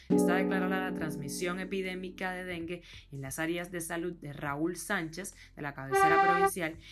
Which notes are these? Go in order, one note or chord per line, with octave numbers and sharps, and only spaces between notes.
F#3 B3 D4 G#4
G4